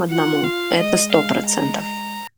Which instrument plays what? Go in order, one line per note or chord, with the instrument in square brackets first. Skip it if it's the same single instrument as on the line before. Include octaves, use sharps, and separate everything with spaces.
[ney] F4 [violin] F#5
[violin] F5
[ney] G#3 [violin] D#5
[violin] F5
A#5
A#5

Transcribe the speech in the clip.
одному. Это сто процентов.